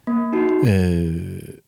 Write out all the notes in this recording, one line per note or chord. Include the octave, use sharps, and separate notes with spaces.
A#3
D#4 F#4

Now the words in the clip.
øh,